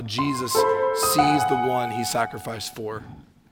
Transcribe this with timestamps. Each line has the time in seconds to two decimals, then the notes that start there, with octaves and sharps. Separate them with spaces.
0.18 C6
0.55 A4 C5 B5
1.03 D#6
1.19 F#5 G#5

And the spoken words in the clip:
Jesus sees the one he sacrificed for,